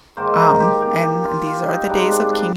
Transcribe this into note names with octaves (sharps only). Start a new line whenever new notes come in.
G#2 D#3 A#3 C5
A#4
G4
G4
G4
F4
F4
D#4
G#2 G3 C4 D4
D4
D4